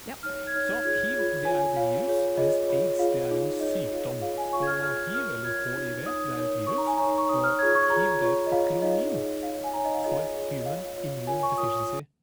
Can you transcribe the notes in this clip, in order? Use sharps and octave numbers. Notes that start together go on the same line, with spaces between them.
D#4 C#5 F6
G#6
D#4 C#5 F6
F4 G#4 C#5 G#6
F4 G#4 C#5
F4 C#5 G#5
F4 C#5 F5
F4 G#4 C#5
F4 G#4 C#5 D#5
F4 G#4 C#5
F4 G#4 C#5 F5
D#4 G#4 C#5
D#4 G#4 C#5 D#5
F4 G#4 C#5
F4 G#4 C#5 F5
G#5
F4 G#4 C#5 C#6
G#6
F6
F4 G#4 C#5 F6
F4 A#4 C#5 F6
F4 A#4 C#5 G#6
D#4 C#5
D#4 C#5 D#6
D#4 A#4 C#5
D#4 A#4 C#5 C#6
A#5
G#5
D#4 C#5 A#5
A#5
C#6
D#4 C#5 D#6
F6
F4 G#4 C#5 G#6
C#6
F4 G#4 C#5 A#5
F4 G#4 C#5
D#5
F4 G#4 C#5 F5
D#4 G#4 C#5 D#5
D#4 G#4 C#5
D#4 C#5 F5
G#5
D#4 C#5 A#5
D#5
F5
F4 G#4 C#5 D#5
F4 G#4 C#5
D#5
F4 C#5 F5
F4 C#5
F4 A#4 C#5 G#5
C#6
F4 A#4 C#5 D#6